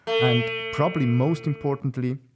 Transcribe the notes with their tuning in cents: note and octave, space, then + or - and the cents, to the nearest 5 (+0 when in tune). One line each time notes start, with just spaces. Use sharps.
A3 +35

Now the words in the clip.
And probably most importantly,